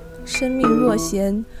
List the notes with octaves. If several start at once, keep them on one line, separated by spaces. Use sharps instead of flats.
D7
D#3 D4 A4 D#6
E3 C#6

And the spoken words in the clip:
生命若闲，